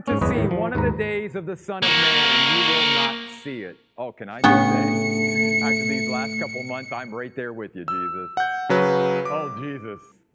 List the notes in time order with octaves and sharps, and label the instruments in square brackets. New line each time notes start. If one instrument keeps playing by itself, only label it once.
[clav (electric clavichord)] G#2 C#4
G1 E2 G#3 B4 C#5 D#5
E2 A2 D#3
F3
D#2 G#2 B4 A#5
[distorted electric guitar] A#3 F#4
[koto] A2 C#3 B3 [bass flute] A3 [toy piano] D4 G4 [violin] C#7
[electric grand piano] E6
F#5 G6
C#3 F#3 B4
D6